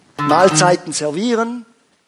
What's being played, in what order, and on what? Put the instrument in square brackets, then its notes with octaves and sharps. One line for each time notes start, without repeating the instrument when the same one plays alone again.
[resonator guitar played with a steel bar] D3
B2
F#2
D#3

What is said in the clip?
Mahlzeiten servieren,